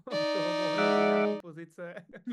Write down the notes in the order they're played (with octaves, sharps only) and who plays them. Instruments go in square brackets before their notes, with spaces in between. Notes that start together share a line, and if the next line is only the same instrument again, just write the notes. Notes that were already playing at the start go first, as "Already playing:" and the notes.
[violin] D#4 D5
[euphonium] G#3 [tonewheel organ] E5 F#5 D6